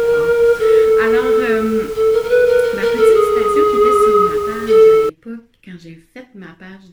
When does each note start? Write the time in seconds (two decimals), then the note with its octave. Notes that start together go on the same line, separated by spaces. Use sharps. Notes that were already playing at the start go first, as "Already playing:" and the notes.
Already playing: A#4
0.59 A4
1.95 A4
2.13 A#4
2.24 A#4
2.29 B4
2.47 A#4
2.63 A#4
2.81 A#4
2.97 A4
3.14 G#4
4.67 A4